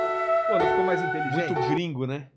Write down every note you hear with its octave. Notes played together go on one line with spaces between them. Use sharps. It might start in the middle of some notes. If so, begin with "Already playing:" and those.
Already playing: F#4 A4 E5
F#4 A4 F#5
F#4 A4 G5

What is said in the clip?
Pô, não ficou mais inteligente? Muito gringo, né?